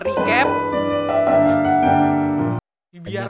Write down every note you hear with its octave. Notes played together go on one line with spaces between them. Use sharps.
C5
G2 E3 G#3 B4
B4
G2 E3 G#3 D5
D5
E5
G2 D3 G3 A#3 E5
F5
F#5
G2 D3 G3 A#3 G5
A#2 F3 A#3